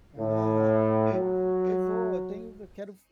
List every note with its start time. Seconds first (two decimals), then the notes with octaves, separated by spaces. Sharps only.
0.19 A2
1.12 F#3